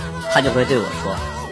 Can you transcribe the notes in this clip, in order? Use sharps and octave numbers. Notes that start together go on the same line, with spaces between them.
E5